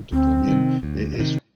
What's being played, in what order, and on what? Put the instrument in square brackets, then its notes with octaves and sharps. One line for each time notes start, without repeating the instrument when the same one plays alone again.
[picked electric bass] D2 [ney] C4
[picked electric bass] C3 D#3
D2
C3 D#3